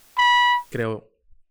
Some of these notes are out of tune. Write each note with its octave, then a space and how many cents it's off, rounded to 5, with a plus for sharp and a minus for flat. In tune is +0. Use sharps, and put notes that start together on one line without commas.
B5 -20